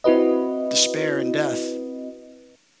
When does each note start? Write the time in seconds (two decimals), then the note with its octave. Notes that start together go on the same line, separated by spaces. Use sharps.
0.04 C4 E4 F#4 B4 D#5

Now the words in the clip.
despair, and death.